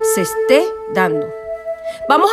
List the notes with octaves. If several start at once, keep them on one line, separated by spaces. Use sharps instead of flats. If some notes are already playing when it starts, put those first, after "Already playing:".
Already playing: A4
A4
E5
G#4